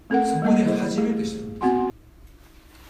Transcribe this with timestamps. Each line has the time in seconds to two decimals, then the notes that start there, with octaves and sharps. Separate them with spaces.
0.10 A3 C4 A4 A#4 F#5
0.42 G3 A3 A#3 D#5
0.66 E4 G#4 C5
0.97 A3 G4 G#4
1.61 B3 C4 F#4 F#5 G#5 C6